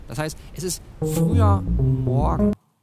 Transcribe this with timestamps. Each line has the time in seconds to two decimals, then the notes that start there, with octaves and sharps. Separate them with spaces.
1.02 D#3
1.16 E3
1.32 F#2
1.68 A#1
1.79 C3
2.07 B2
2.21 B1
2.39 G#3